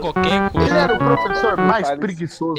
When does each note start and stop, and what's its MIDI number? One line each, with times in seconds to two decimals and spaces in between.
0.16 0.29 54
0.30 0.48 55
0.56 0.66 40
0.71 0.87 53
0.89 0.96 78
1.00 1.15 49
1.17 1.27 83
1.30 1.51 67
1.58 1.71 54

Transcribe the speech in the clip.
qualquer coisa. Ele era o professor O mais preguiçoso.